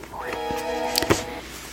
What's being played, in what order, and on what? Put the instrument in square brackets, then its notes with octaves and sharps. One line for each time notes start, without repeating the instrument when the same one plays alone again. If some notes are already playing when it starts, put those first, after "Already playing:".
[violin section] B3 D#4 A#4 E5 G#5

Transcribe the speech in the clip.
for it.